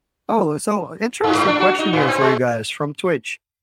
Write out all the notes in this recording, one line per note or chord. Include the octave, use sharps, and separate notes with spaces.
G2
G#2
D4
F#4
D#4
A2
C4
G#3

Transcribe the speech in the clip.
Oh, so interesting question here for you guys from Twitch.